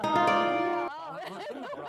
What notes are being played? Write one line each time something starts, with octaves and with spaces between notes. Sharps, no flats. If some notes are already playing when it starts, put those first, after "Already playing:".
D#4
F4
D5